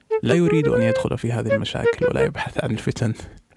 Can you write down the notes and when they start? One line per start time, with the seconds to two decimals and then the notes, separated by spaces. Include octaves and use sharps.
0.11 A4
0.28 G4
0.45 G#4
0.54 A4
0.62 A#4
0.71 B4
0.80 C5
1.49 C#5
1.84 A#4
2.01 B4
2.19 A#4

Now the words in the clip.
لا يريد أن يدخل في هذه المشاكل ولا يبحث عن الفتن